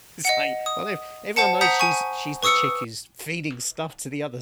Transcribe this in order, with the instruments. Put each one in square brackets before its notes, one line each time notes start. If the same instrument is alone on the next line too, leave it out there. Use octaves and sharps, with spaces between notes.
[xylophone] D#5 F#5
D#6
C5 F#5 A5 C#7
F#5 A#5 D#6 G6 B6
G#5 C#6
B4 C#6 D#6 E6 C#7